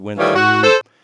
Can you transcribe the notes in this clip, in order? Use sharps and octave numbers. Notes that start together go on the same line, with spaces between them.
D#3 E3 G3 A3 F4 C#5
F#4
A4 C5